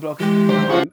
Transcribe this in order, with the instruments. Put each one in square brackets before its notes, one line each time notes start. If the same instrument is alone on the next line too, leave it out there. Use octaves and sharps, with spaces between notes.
[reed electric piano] E3 G4 [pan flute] G#3
[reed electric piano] D#3 F#3 D4 [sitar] G4 C5
[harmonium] F3 [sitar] F4 F#4 [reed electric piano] G#4